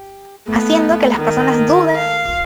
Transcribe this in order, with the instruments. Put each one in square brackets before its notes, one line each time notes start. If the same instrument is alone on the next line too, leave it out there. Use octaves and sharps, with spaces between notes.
[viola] A3 B3
D#3
F5